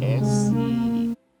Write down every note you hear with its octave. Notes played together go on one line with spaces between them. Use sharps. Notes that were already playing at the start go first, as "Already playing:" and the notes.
Already playing: D2 C3
G#3
A#3